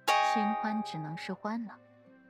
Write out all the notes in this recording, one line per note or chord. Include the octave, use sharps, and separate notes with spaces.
G#4 C#5 D#5 G5